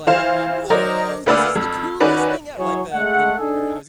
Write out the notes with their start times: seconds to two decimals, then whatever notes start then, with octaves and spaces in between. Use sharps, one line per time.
0.07 E3 F4 C5 F5 E7
0.70 F#3 A#4 C5 D5 D#5
1.26 D2 A#3 B4 D5 E6 F6
1.55 F2
2.00 D#3 C#4 F#4 B4 D5
2.59 F#3 E4 G#4 C#5
2.92 G#3 A3 F#5
3.39 D4 D#4 G#4 A4